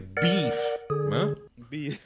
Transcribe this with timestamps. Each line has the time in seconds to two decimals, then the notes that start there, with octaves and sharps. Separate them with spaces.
0.17 A#4 D5 F#5
0.90 D3 G#4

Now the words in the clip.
Beef. Ne? Wie?